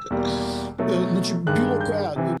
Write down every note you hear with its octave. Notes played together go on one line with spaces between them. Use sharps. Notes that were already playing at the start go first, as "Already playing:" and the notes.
Already playing: E6
E2 B2 G3 A#3
B2 F#3 A3
G2 D#3 G#3 F#6
G6
C3 E3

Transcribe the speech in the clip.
Значи било која